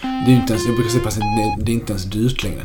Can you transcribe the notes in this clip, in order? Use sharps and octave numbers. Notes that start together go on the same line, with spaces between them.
C4
F4
G#5